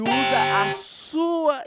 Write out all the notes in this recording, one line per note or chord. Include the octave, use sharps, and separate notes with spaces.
G4 A#5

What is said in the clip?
usa a sua